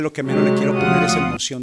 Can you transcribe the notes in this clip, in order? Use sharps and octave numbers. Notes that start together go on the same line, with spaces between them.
C3 F#3 G#3 G4
D2 F3 F4 F#5 D#6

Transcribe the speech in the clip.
lo que menos le quiero poner es emoción